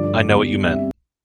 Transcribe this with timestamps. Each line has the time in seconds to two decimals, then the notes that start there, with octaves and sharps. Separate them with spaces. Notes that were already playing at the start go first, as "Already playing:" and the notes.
Already playing: G2 D3 F3 D5
0.28 E2 D3 G3
0.65 C3 G3 E5